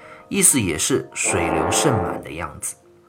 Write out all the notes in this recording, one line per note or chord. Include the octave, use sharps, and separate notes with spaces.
G#1 F2 A2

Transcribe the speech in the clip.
意思也是水流盛满的样子。